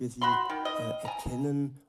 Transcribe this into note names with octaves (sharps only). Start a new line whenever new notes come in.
F#4 B5 C6
D#3
D#5
G#5 A#5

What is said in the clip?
wir sie äh, erkennen